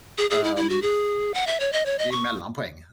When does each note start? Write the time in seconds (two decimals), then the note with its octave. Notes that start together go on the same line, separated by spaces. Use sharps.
0.18 G#4
0.30 G#4
0.44 E4
0.56 E4
0.70 F#4
0.82 G#4
1.34 F#5
1.47 E5
1.60 C#5
1.73 D#5
1.86 C#5
1.99 D#5
2.12 C#6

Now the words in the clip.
Ehm, det är ju mellanpoäng.